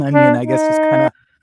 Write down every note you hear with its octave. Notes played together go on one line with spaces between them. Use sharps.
D4
D#4